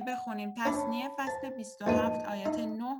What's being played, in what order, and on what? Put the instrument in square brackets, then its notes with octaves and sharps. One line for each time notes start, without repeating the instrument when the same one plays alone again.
[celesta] F#5
[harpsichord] C#4 D4 [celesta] C#5 A5 B5
[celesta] C5 [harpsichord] A5
[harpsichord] A#1 G#2 B4 [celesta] D#5 A5 D#7
[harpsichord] D#4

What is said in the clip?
بخونیم تصنیه فصل 27 آیات 9